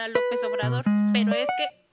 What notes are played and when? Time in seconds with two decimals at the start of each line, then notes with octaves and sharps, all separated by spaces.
0.15 B4
0.63 B2
0.86 G#3
1.31 D5
1.49 F#5